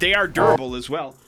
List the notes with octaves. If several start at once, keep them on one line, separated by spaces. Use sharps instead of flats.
A#2 D#3 A#3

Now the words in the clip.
They are durable as well.